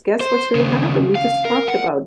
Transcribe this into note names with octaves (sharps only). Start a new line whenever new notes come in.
C5
D#2 C#3
F5
A#4
F#5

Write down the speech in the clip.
Guess what's going to happen? We just talked about